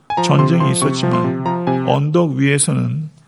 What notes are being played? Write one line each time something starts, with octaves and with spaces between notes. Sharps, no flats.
G#5
F3 A#5
C3 C6
F3 C6
C3 C#6
F3
C6
C3
F3 A#5
C3 G#5